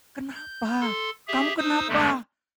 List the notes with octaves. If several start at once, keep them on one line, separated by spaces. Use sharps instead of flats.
G6
A4 C6
G4 G#4 E5
D#4 C5 D#6 E6
E2 G2 D3 G#3 A3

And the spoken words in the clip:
Kenapa? Kamu kenapa?